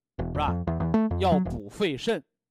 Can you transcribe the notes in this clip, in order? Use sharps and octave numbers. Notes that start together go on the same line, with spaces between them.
E1
D#1
F2
E2
E2
A3
F2
F#3
E1